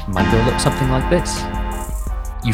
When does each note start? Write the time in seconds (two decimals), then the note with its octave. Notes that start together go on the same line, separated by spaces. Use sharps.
0.17 F2 G#2 G6 A#6